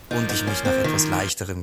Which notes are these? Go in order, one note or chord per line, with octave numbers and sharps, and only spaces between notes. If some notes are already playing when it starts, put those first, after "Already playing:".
F3 A#3 D#4 F4 A#4
D#4
C#4
C4
D#3